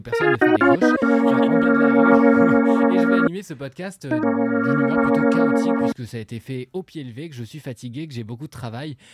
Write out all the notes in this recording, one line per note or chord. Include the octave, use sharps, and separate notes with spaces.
A#4
F4 G#4
D#4 F#4
C#4 F4
B3 D#4
A#3 C#4
D#4
A#3 C#4